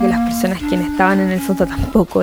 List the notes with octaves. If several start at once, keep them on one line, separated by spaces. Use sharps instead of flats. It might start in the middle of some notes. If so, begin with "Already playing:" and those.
Already playing: A#3
D4
C#4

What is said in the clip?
que las personas quienes estaban en el fondo tampoco